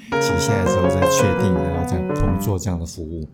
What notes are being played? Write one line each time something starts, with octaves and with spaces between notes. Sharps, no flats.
C#3 A#4
C#3
A#3
F#3 C5
C#3 C#5
C#3 C5
A#3 B4
F#3
C#3
B3
F#3
D3
G2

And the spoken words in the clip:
写下来之后再确定，然后这样我们做这样的服务。